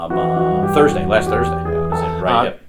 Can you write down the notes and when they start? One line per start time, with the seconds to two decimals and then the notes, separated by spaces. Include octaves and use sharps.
0.10 E3 F#4
0.36 F#4
0.49 G2
0.63 G4
0.88 E2 F#4
1.17 F#4
1.27 E2 G4
1.65 E3 G#4
1.92 A4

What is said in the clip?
uh, Thursday, last Thursday. Yeah. Was it right Uh, hip?